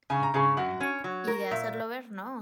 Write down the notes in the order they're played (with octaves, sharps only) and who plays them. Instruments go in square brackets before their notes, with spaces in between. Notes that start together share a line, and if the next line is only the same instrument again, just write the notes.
[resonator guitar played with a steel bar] C#3 [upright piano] G#5
[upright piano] A#5
[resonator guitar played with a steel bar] C#3 [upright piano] G#4 G#5
[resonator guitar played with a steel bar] F#2 [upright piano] F#4 F#5
[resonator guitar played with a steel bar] C#4
F#3
A#4
[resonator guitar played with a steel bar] A#2 [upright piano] E5